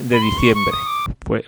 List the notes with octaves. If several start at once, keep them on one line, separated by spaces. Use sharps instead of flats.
B5
C6
C#6
C#6
D#6
D6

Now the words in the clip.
de diciembre, pues,